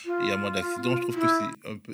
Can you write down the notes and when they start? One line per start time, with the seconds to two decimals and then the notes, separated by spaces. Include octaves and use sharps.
0.05 F4
1.15 E4